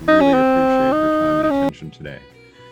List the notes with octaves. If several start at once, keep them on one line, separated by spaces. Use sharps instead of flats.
D#4
C#4
C4
D#4
D#4
C#4